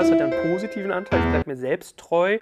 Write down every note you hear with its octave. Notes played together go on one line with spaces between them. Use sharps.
E4
C5
E2